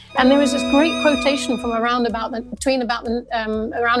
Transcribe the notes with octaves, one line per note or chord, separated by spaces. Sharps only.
B3 E4 C#5 D#6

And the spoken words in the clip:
And there was this great quotation from around about the, between about the, um, around